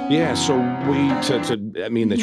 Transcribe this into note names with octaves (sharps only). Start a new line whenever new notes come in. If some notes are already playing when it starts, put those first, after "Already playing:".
Already playing: B3 C#4
F#2 C#3 E3
G#1
F#2 C#3 E3
G#1 C4 D4
E3